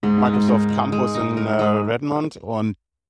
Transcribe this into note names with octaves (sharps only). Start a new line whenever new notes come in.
G#2 G#3
G#2
D#4
G#2
G#2 A#4
G#3
G#3
D#4
A#4
G#3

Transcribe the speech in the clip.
Microsoft Campus in äh, Redmond und